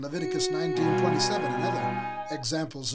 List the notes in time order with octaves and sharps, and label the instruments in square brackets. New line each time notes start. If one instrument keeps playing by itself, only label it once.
[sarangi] F#4 [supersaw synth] C#7
[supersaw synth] B2 G3 F4 [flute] G#5
[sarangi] D#4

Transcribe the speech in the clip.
Leviticus 19:27 and other examples